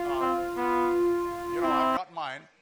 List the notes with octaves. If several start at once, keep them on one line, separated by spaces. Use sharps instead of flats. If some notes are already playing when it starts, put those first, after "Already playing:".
Already playing: F4
C4
B3
C4 E4